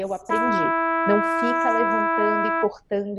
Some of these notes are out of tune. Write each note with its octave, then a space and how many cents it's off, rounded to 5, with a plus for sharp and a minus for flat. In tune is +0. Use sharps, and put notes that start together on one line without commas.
E4 +0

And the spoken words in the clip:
eu aprendi. Não fica levantando e cortando